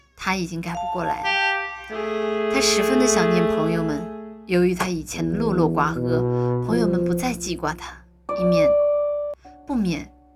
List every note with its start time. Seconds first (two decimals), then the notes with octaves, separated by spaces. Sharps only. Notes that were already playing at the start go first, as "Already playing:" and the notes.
0.75 F5 A5
1.24 G4
1.89 A3 G#4
5.14 E2
5.96 B2
6.68 F3
8.29 D5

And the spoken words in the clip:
他已经改不过来了。他十分的想念朋友们。由于他以前的落落寡合，朋友们不再记挂他，以免不免